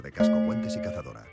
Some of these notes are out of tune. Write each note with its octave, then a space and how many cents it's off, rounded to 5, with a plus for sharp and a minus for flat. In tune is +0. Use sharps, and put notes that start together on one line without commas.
A3 +0 C5 +15 D#5 -30